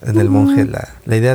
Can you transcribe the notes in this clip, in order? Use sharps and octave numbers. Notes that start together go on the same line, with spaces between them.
E4
F4
C#4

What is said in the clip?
en el monje la, la, idea